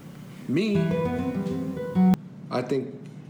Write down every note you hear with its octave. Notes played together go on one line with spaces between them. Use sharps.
E3
B4
B3
C4
G3
C4
B4
F#3